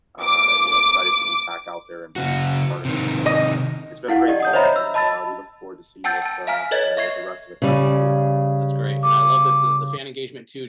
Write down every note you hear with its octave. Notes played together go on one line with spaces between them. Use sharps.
D6
C#3 F#4
C3 D#3
D#5
E4 F5 F#5
G4 D5 D#5
F#5 D#6 G6
C5 C#5 D#5 E5 A#5 B5
E6
D#5 A5 B5 E6 A6
F#5 G5 A5 E6 G6 A6
G5 A5
E5 F5 G#5 A#5 F6 B6
A4 B4 C#5 D#5 G#6 A6
E5 C#6 G#6 C7
C#3 G3
D6